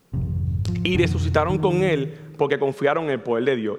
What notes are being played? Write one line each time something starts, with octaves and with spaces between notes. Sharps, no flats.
G#1 F2 C3
F3
F2 B2 D3 D#3
D#3